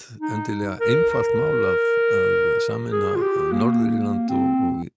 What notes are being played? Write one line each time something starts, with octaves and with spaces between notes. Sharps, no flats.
D#4
A#4
A#4
G#4
F4
G4
A#3
A#3
C4